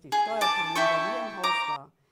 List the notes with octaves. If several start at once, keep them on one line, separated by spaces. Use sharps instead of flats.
G#4
A5 D6
E4 E5 G5 C#6
A#5 D6